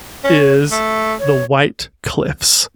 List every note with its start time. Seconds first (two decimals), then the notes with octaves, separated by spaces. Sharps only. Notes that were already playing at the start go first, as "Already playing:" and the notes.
0.24 C#4 C#5
0.71 A3
1.19 C#5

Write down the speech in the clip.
is the White Cliffs.